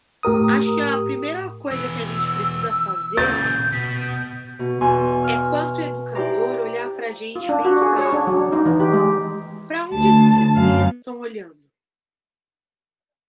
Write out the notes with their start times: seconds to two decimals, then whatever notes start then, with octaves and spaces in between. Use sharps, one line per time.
0.23 A2 G4 A#4 D#6
1.71 B2 E3 E6
3.17 A#2 C#3 G6 A6
3.72 B2 B6
4.00 G6
4.59 B2
4.81 E2 B2 G#5 C6 E6
5.24 F6
6.15 E4 G4 C5 D5 A#5
7.36 F4
7.49 D4
7.65 F#4
7.82 G#4
7.99 C#5
8.13 D4
8.27 F#3
8.52 D#4
8.66 E3
8.80 G4
8.93 G#3
9.92 D2 A5
10.54 F#2 F5